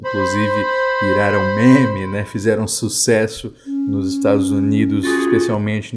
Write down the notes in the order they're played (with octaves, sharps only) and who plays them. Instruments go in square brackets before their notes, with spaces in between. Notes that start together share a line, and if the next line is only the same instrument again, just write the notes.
[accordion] C5 B5
[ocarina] C#4
[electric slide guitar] F4 F#4 G#4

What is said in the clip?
inclusive viraram meme, né, fizeram sucesso nos Estados Unidos, especialmente